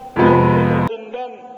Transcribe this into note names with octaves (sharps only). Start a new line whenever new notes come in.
F2 C3 F3 G#3 B3